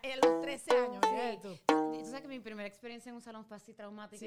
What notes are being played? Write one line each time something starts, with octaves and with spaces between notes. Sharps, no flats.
E3
B3
A4
D#3